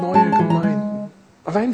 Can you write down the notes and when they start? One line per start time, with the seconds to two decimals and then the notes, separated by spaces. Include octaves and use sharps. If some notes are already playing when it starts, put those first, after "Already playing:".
Already playing: C#4
0.14 G#3 A5
0.32 A5
0.39 E3
0.50 A#5
0.63 G#3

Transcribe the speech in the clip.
neue Gemeinden. Allein